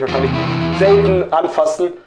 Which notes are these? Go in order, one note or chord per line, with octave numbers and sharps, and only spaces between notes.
E2 F4
C3
E4
E3
E2 E4
F4
E2
G4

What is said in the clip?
wahrscheinlich selten anfassen.